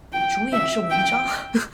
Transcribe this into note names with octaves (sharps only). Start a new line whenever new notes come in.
G5
E5
G5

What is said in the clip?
主演是文章，